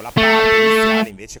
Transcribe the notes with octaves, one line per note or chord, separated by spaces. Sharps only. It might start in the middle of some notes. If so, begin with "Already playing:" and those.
A3